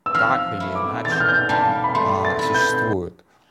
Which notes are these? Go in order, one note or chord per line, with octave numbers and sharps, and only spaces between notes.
E6
F3 F6
A3 E4
D6
E3 A6
G6
F6
G6
G3 D4 F4 A5
B5
A3 C6
A6
E4 B4
G6